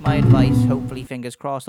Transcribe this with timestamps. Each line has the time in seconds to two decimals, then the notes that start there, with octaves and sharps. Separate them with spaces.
0.06 C#3
0.14 G#3
0.22 A#2
0.30 C#4
0.38 B3